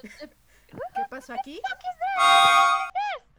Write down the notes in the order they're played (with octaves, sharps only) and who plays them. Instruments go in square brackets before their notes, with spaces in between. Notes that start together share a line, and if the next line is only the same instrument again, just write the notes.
[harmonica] F5 C#6 [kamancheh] G5 D#6